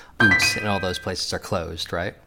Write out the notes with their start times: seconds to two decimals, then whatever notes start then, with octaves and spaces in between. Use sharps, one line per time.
0.20 G6
0.31 B6
0.42 D#7